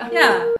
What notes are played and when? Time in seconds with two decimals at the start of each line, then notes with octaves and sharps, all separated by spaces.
0.05 A#4
0.39 A#4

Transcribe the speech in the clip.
ja.